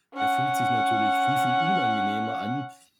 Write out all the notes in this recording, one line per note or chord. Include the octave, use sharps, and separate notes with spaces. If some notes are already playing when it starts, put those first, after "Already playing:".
C#4 F#5